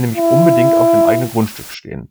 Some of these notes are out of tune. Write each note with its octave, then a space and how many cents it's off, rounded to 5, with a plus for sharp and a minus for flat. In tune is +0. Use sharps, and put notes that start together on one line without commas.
E4 +25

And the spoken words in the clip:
nämlich unbedingt auf dem eigenen Grundstück stehen,